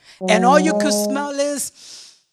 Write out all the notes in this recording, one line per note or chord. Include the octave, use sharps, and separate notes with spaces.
F#3
G#3